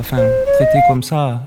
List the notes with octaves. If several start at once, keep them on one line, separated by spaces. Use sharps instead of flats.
C5
C#5
D#5
F5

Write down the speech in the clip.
Enfin, traité comme ça.